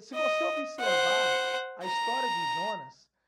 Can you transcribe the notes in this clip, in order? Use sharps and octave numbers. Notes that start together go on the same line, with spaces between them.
D#5
C5 F#5
A#5